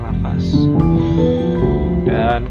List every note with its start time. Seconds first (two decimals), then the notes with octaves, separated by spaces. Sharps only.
0.08 F1
0.30 F1
0.53 D3
0.75 E2
0.96 E2
1.18 B3
1.40 F3
1.62 D2
1.83 F3
2.06 D2